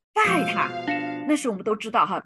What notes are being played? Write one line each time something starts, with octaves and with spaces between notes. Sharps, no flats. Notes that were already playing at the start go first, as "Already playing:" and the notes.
B2 F3 G#3 F5 E6 G6 E7
D4 A#6 C#7 E7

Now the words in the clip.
拜他，那时我们都知道哈。